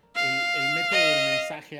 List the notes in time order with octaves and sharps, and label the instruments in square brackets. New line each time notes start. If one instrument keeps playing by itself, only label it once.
[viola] F5
[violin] D#5